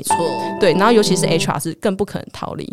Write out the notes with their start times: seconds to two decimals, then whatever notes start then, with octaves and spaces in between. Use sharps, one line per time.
0.10 G3 A5
0.26 E4
0.42 E4
0.58 E4
0.74 G3
0.90 B3
1.06 G3
1.22 G3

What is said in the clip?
没错，对，然后尤其是 HR 是更不可能逃离。